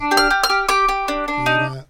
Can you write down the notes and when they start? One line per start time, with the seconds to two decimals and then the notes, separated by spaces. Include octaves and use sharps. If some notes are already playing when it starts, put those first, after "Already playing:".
Already playing: D4
0.11 G4
0.17 F6
0.31 G4
0.43 F6
0.50 G4
0.69 G4 D6
0.89 G4
1.08 D4
1.28 D4
1.46 D#4